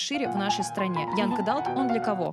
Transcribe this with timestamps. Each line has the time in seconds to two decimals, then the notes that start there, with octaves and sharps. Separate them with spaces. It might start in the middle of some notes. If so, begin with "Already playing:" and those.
0.14 F5
0.25 A#2 F#5
0.37 G5
0.49 G#5
0.60 G#5
0.79 C6
0.95 A#2 B5
1.08 A#5
1.13 B5
1.31 A5
1.49 G#5
1.58 F#5
1.66 B2 G5
1.79 F#5
1.90 F5
2.02 F#5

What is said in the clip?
шире, в нашей стране. Uh-huh. Adult, он для кого?